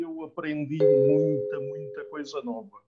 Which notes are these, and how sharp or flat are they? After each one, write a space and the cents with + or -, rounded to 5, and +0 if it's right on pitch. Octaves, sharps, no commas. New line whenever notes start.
G#4 +0 C5 -35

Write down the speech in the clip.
eu aprendi muita, muita coisa nova,